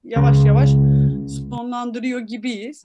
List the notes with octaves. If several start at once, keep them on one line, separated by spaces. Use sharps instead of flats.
C#2